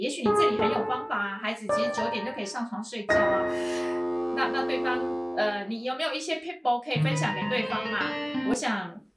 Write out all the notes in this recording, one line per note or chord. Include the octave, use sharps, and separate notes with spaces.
G#4
A4
D5
A#5
F2 D#5 A#6
D#3
B4
A#5
G#3
C5
A3
A#4
D4
C4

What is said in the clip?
也许你这里很有方法啊，孩子其实九点就可以上床睡觉啊。那那对方呃，你有没有一些 people 可以分享给对方嘛？我想